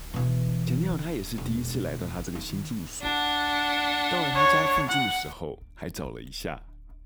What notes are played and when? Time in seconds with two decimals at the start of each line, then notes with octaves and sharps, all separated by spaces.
0.14 B2 E3
1.38 E1
2.35 D#3
3.02 D4 F#5
4.36 C#5
4.89 F#5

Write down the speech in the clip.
Janelle 他也是第一次来到他这个新住所，到了他家附近的时候，还找了一下，